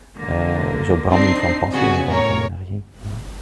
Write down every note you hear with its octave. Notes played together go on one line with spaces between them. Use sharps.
D3 A#3
C4 D4 D#4 C7
C#3 B3 F#4 G#5
A2 A#4 C#5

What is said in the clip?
uh, zo brandend van passie en van, van energie.